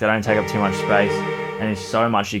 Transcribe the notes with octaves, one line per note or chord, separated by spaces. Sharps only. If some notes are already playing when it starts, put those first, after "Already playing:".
D#3 G3 G4 A4 A#4